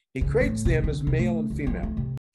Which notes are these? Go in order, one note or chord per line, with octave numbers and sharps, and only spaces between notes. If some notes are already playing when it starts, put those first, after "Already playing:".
C#3
A2
C3
D3
C3
A3
C#2
F3
A3
C3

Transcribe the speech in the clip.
He creates them as male and female,